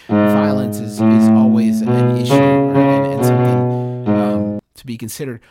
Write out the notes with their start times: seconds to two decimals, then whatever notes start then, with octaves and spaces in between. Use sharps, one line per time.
0.10 G#2
0.98 A2
1.86 B2
2.30 C#3
2.75 C#3
3.19 B2
4.07 G#2